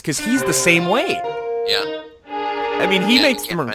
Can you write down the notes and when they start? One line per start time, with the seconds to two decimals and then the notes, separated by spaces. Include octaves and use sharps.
0.18 D4
0.36 B2
0.76 F4
1.24 A#4
1.79 D#4
2.28 D4 G#4 A#4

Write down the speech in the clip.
Because he's the same way. Yeah. I mean, he yeah, makes he them.